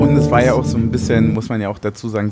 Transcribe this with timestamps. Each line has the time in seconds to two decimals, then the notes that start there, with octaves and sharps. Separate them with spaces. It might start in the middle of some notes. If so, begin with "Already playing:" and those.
Already playing: D#2 D3 D4
0.17 D3
0.65 F1
1.11 D#3